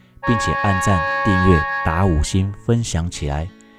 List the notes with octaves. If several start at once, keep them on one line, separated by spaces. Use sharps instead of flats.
C#5 G#5 A#5